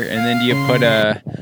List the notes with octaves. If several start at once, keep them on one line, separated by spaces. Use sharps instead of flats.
F5
C#3 C6